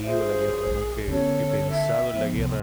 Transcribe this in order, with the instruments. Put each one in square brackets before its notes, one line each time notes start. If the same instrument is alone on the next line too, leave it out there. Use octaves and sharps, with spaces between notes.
[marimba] F4 E5 [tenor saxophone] G#4 [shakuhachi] C5
[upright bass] A#1
[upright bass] D3 [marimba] B3 C#4 G4 [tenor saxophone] A4 [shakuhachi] C#5
[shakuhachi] E5
[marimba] F3 B3 C5
[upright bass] C2 C3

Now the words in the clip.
ido a la guerra, nunca he pensado en la guerra,